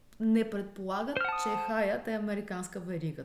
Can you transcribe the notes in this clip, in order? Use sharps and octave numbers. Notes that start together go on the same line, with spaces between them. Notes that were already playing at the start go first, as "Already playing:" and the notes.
C5 F#5 A5 D#6 F6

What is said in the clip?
не предполагат, че хаят е американска верига.